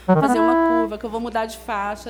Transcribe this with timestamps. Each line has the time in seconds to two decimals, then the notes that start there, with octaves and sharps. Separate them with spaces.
0.09 F#3
0.15 D#3
0.22 C#4
0.28 B3
0.35 E4